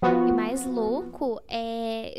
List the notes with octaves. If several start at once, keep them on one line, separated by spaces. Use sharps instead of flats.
F3 B3 F4 F#4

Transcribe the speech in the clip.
E mais louco é.